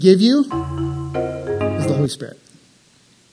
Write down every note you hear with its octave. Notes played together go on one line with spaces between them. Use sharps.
E2 C#3 E4 F#5 C6
E4
C4 F4 A#4 C5 D#5 F#5
G2 G#4
G#3 C4 D#4 G#4 D#5
D3 G3 D#4 E4 C5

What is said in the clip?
give you is the Holy Spirit.